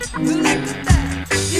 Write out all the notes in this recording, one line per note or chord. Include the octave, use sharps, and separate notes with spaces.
D#3 C4
C#3
C#4